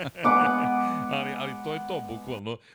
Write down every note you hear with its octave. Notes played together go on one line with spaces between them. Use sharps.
G#3 B3 F#5 D6